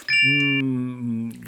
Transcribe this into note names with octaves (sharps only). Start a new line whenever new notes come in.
A6 D7 F7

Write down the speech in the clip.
mm,